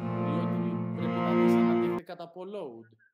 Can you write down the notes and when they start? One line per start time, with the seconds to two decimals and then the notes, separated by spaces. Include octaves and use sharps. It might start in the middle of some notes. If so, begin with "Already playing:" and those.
Already playing: A#2 F3 A3
0.94 A#2 F3 A#3